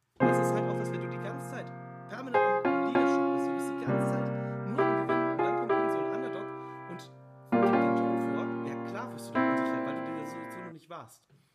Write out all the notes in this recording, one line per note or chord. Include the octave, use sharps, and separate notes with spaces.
C3 F3 A#3 G#4 C5
G#4 C5
C#4 F4
C#4 F4
C3 G3 A#3
E4 G4
E4 G4
F4 G#4
E4 G4
A#2 G3 A#3 F4
G4
C#4 F4
C4 E4